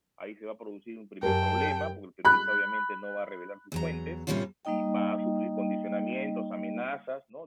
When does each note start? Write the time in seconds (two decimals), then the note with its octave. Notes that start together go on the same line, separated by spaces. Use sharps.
1.23 F#2 G4 A#4 G5 A5
2.25 B5 F#6
3.72 E2 F#3 A#5
4.27 A2 C3 G3 A#3 C#4 F4
4.65 G3 A#3 D#4 D#5 G5